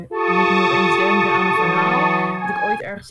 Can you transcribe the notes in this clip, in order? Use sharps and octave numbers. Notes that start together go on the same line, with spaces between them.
F4 G4 A4 A5 C#6 D#6
E3 F#3
G#5